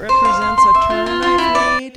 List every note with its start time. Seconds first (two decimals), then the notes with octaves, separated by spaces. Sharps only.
0.09 C5
0.25 F5
0.42 C6
0.58 C6
0.74 E5
0.90 F4
1.06 F4
1.22 F4
1.38 E4
1.55 D5